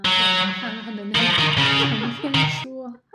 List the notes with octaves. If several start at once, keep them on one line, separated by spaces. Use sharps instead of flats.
F#3
D#3
F3
D#3
C#3
D#3